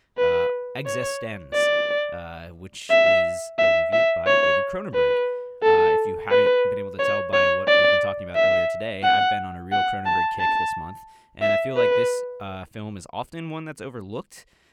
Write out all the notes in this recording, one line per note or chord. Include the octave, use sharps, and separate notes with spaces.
B4
C#5
D5
E5
E5
E5
C#5
B4
A4
B4
C#5
C#5
D5
E5
F#5
F#5
A5
A5
E5
B4